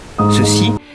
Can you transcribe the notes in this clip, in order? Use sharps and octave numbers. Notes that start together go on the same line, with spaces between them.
G#2 D#6
G#2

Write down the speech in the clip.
Ceci